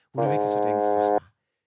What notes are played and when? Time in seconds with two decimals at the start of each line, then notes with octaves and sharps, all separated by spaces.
0.17 A#2
0.26 G#2